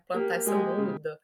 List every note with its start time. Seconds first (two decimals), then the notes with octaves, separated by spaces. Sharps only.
0.14 A#3 G4
0.46 G#3 G4
0.78 C#3